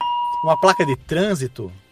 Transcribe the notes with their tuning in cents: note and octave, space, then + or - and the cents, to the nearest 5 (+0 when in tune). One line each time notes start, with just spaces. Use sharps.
B5 -40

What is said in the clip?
uma placa de trânsito?